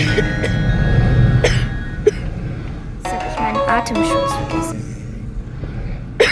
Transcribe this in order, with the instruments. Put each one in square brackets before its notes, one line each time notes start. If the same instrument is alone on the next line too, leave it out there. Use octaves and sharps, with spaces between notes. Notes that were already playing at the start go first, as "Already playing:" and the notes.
[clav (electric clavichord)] A1 G#2 D#3 [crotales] F#6 G#6 A#6
[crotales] G#6
[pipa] F#3
D#3
D3
C#5
A#3
E4
C#5
G#4
E4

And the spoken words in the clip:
Jetzt habe ich meinen Atemschutz vergessen.